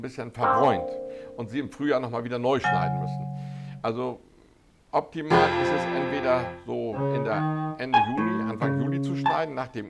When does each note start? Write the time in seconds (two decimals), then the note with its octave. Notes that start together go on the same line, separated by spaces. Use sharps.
0.42 D3 A#3 C4
2.64 C#3 F#3 G#5
5.30 F2 C3 A4 F5 B5 G6
6.92 C#3
7.29 D#3
7.94 G#5
8.17 A2
8.62 C#3
9.26 A5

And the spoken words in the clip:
bisschen verbräunt und Sie im Frühjahr nochmal wieder neu schneiden müssen. Also Optimal ist es entweder so in der Ende Juni, Anfang Juli zu schneiden, nach dem